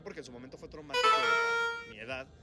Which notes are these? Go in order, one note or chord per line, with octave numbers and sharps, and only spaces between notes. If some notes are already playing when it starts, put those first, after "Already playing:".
B4
A4
E5
A#4